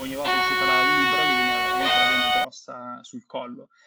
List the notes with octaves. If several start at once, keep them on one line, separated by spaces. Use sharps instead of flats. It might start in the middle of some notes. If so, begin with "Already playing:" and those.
F#4
D#5 F#5